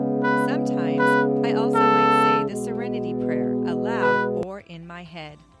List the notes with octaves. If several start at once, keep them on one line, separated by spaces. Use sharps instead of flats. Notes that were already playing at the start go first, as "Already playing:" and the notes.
Already playing: C#3 G#3 B3
B4
B4
A4
B2 G#3 B3
B4